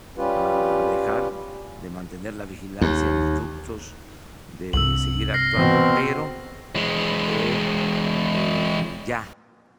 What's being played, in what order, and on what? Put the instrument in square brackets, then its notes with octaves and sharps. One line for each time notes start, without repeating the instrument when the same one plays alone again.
[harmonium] G3 C#4 F4 G4 B4
[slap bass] D#2
[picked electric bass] C2 [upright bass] G2 C3 [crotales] E6 F#7
[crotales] F6 A#6 C7
[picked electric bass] G#2 E3 [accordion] B2 C4
[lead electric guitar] E3 G#3